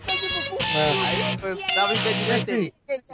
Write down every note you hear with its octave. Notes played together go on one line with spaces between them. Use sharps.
C#5
B1 A5
F5
B1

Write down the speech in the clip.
É. Aí eu dava impedimento E assim, ele.